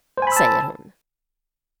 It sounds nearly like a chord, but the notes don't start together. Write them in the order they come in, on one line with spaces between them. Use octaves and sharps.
C5 G#5 B5 E6 A5